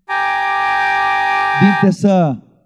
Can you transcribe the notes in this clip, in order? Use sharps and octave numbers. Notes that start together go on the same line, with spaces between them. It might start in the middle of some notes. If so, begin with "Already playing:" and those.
G4 G5 G#5 A#5 D6